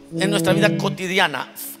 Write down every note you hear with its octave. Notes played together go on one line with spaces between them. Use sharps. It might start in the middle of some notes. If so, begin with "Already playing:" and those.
E3
D3 G3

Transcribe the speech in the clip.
en nuestra vida cotidiana,